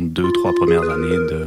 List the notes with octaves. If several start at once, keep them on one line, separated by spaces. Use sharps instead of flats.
F4
F4
G#4
B4
A#4
A#4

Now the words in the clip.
deux, trois premières années de